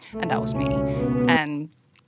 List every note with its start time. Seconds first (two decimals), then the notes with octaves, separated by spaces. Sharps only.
0.14 C#2 B2 A3
0.54 C#4
0.93 B3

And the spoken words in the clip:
and that was me. And